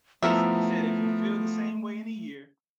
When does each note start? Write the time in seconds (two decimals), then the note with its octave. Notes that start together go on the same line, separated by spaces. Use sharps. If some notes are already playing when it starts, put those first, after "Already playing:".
0.22 F3 A3 B3 E4 A4 A#4 E5